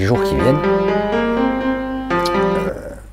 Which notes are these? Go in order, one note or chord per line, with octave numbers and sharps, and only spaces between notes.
G3
F3
G3
G#3
A#3
C4
C4
F3
G3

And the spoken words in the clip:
jours qui viennent, euh,